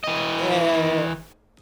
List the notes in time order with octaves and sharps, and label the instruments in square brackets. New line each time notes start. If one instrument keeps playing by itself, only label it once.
[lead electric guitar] E3 D#5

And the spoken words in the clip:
É.